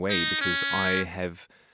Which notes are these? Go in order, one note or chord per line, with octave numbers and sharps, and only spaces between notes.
D#4
C#4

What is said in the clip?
way because I have